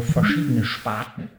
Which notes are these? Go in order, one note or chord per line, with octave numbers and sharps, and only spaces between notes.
D#3
E3
G#3
D4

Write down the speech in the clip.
verschiedene Sparten.